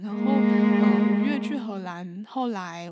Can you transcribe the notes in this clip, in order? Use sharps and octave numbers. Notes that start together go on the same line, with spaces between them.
G#3 A#3